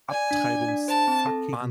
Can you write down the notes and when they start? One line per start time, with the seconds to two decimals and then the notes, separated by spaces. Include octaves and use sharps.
0.11 D5 G#5
0.31 D4
0.50 D5
0.69 D4
0.88 C5 A5
1.08 C4
1.27 A4